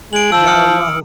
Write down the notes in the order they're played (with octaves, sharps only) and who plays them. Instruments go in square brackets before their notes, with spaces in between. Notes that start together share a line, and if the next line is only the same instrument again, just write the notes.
[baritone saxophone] G#3 [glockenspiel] D7 F#7
[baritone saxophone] F3 [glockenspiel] E6
[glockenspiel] D#6 F6 C#7